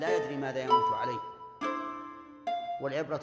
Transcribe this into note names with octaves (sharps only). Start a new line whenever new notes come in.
A4 D#5
A4 B5
D4 E4 C5
F5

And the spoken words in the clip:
لا يدري ماذا يموت عليه. والعبرة